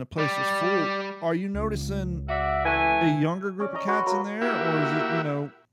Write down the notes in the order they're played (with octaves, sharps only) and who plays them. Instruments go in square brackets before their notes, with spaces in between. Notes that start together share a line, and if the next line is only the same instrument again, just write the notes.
[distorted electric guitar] G3 [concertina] D5
[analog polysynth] C#2
[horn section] F#4 D5 E5
E3 A3 G#5
[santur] C#4 D5
D#5 A#5
F#4 B4 A#5 C6
F#3 A#3
[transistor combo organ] A#3 E4 F#4 G4 E5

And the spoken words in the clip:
the place was full. Are you noticing a younger group of cats in there, or is it, you know,